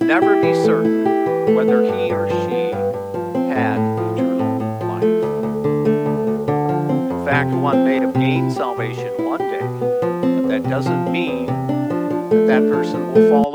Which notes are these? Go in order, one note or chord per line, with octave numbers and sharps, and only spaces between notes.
E4
G4
E3
A3
E4
G4
E3
A3
B3
G2
G2
F3
B3
G2
G2
F3
C4
A2
A2
F3
C4
A2
A2
F3
A3
D2
D2
D3
A3
D2
D2
D3
F3
C4
F2
C3
F3
C4
F2
C3
E4
G4
B2
B3
E4
G4
B2
B3
F3
C4
E2
C3
F3
C4
E2
C3
D4
F3
F3
A3
D4
F3
F3
A3